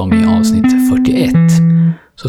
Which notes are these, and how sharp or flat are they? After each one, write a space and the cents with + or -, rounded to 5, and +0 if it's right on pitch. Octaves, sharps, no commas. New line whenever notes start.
A3 +5
C4 -45
E3 +15